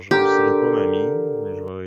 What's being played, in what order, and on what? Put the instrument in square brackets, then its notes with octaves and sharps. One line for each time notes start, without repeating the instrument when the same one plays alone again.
[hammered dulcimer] D3 A#4 [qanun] G4